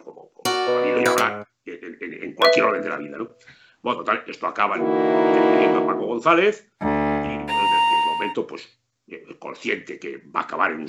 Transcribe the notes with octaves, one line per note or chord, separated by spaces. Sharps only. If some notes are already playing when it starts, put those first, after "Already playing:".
F#4 A#4 D5
B2
E4
G#2
B4 E5
D3 E3 A#3 D#4 E4 F#4
D2
A#5